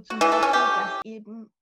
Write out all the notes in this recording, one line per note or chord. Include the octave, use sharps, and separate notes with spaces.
F#4
E3
A4
C#4
G4